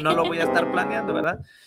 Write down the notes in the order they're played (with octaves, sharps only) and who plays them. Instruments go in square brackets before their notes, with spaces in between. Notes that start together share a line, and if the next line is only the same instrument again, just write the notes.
[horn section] B2 [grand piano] G3
[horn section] C3 [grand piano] B3 D#4 G#4 B4
[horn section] C#3 [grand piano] G3
[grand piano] B3 D#4 G#4 B4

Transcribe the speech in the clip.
No, lo voy a estar planeando, ¿verdad?